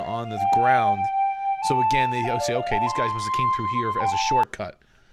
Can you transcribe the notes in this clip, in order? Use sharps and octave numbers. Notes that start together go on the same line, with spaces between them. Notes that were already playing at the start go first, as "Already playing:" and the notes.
Already playing: F5
G5
A5
F5
D5
F5
A5
C6
G5
A5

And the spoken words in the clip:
on the ground. So again, they say, okay, these guys must have came through here as a shortcut,